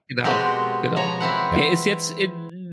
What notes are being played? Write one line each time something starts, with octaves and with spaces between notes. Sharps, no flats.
B2 G#3 A#3 C4 F#4 G4
B2 F3 C#5 A#5
E3 C4 E4 F#5